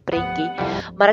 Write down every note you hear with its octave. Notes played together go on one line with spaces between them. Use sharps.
B3 F#5
C2 F2 G3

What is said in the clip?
prentjie, maar